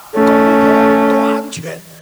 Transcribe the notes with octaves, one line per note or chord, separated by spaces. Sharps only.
A3 C#4